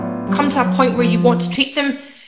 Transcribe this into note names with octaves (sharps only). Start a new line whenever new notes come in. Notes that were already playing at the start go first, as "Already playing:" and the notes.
Already playing: A2 F#3 B3 D4 F4
G3
F#3
F3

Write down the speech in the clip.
come to a point where you want to treat them